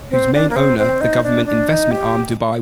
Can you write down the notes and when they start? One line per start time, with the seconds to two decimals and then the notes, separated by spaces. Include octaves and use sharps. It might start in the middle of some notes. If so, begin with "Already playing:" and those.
0.11 C4
0.34 D4
0.50 A#3
0.56 C4
0.78 C4
1.01 D#4
1.23 D4
1.46 D4
1.68 D#4
1.91 G4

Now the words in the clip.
whose main owner, the government investment arm Dubai